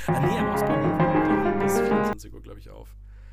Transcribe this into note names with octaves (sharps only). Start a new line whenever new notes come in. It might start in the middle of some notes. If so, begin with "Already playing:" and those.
F2
F2
G#3
C#3
D#5
D#3 C#5
F2
F2 C5
D#3 G#4
G#2 G4
G3 F4
G3 G4
A#3
G#3